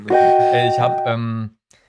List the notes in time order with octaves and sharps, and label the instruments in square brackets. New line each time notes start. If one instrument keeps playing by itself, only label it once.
[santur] F#4 D#5 G5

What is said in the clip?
Ey, ich habe. Ähm,